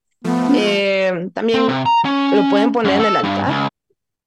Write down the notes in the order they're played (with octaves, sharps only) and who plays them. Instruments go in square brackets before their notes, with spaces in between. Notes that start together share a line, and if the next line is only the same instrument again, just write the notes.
[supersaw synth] F3 A3 [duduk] B3
[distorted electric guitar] C4
C3
A#5
C#4
F#2
A4
G2
C#2